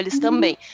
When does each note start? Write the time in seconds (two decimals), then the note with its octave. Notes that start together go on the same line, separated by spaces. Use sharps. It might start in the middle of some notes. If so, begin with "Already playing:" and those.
0.12 C#4
0.21 D4
0.29 D#4
0.38 E4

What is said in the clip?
eles também.